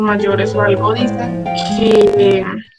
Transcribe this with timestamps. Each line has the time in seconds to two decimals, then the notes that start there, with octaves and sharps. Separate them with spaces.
0.07 G#3 A#4
0.19 G4 A4
0.30 A2 G#4 A#4
0.42 A4 B4
0.53 A2 B4 C#5
0.77 A2
0.99 G#3 C5 D5
1.23 F3
1.46 F3 F5 G5
1.69 G#3
1.92 A#3
2.16 B2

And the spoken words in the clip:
mayores o algo dicen que,